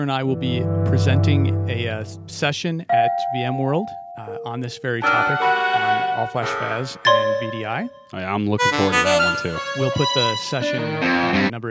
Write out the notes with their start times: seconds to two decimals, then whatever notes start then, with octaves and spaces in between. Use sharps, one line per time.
0.23 G2 D3 E3
2.89 F5 G5
4.28 A#4
5.02 D#3 F#3 D4 F#5 A5 E6 F6
5.40 G3 C#4 F#4 A#4 B5
6.41 A2 C#3 A#4
7.05 C#5 D5 C6 G#6 A6
8.59 B4
8.72 D3
8.92 B3
9.06 D4
9.19 F6
9.55 C#5
9.95 B5
10.62 D4
10.78 D#3 A#4
11.02 F2 C4
11.33 G2 G3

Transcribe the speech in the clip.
and I will be presenting a uh, session at VMworld uh, on this very topic on All Flash FAS and VDI. Oh, yeah, I'm looking forward to that one too. We'll put the session uh, number